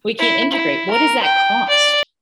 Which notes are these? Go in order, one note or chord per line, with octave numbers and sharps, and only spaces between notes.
E4
E4
A#4
G5
D5